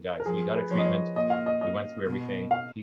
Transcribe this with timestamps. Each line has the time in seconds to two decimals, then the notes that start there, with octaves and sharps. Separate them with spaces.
0.20 A#4
0.26 F3 G#4
0.55 B4
0.70 F3 C#5
0.78 D#5
0.85 C#5
1.16 A#2 D#5
1.30 F5
1.46 D#5
1.61 D#5
2.06 B2
2.51 F5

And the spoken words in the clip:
guy. So he got a treatment. We went through everything. He